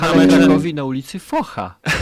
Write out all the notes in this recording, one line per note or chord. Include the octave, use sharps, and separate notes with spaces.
F#2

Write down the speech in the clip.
na hale mecze. Krakowi na ulicy Focha.